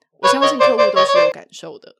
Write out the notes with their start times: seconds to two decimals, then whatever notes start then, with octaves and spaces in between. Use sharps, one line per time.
0.24 B4 C#5
0.42 C#5 D#5
0.60 C5 D5
0.78 C5 D5
0.96 C#5 D#5
1.08 C#5
1.14 C5 D5